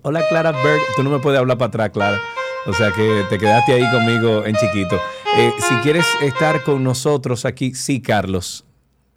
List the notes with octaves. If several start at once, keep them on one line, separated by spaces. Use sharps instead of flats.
D#5
C5
A#4
C5
A#4
C5
G#5
F5
D#5
C5
G#4
F4
A#4
C5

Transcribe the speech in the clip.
Hola Clara Berg. Tú no me puedes hablar para atrás, Clara. O sea que te quedaste ahí conmigo en chiquito. Eh, si quieres estar con nosotros aquí, sí, Carlos.